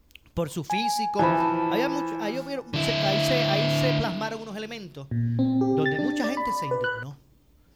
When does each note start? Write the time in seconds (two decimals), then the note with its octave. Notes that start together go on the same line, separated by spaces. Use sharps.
0.70 G#5
1.19 E3 F3 A5 B5
2.74 D3 E4
5.11 A#2
5.39 C4
5.61 G4
5.86 A6
5.99 D4
6.24 D5
6.37 B5
6.71 B4
6.84 F#6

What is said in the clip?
por su físico. Había mucho, ahí, se, ahí se plasmaron unos elementos donde mucha gente se indignó